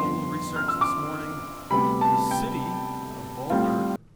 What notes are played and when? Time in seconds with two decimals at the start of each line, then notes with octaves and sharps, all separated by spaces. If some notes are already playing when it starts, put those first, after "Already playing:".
Already playing: G1 F2 D3 F3 B3 C6
0.56 F6
0.68 E6
0.81 D6
1.70 D2 C3 G3 B3 B5
2.01 A5
2.31 G5
3.50 A2 G3 C4 F4